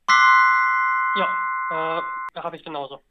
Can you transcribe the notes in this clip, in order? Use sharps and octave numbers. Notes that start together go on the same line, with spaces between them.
C6 D6 E6 F#6 B6 C7